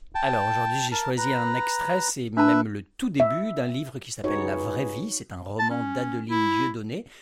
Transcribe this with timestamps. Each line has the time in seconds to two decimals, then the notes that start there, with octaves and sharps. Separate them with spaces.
0.15 G5 A5
0.92 A#4 A5
1.18 B4 A#5
2.37 D4 B4 E5 A5
3.20 E5
4.24 C#2 D#4 F#4 G#4 B4 C#5
5.59 A5
5.70 C#4
6.30 E4